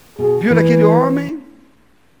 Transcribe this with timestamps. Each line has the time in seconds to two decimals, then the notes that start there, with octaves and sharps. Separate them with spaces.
0.19 B2 G#4
0.50 E3 B4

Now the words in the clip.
Viu daquele homem